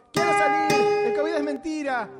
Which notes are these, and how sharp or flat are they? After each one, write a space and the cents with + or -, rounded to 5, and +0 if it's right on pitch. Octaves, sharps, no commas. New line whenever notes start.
G#4 -35
G#4 +0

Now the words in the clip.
Quiero salir. El COVID es mentira.